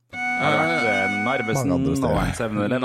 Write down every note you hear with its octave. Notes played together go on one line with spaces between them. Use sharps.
B3 F#5